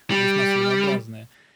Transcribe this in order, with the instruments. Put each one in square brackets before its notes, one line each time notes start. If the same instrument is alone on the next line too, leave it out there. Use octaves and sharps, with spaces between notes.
[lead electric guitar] G3